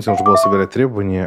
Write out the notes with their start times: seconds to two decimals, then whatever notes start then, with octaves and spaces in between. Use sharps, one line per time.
0.08 F5
0.17 F#5
0.26 D6
0.35 E5
0.43 C#6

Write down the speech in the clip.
тебе нужно было собирать требования,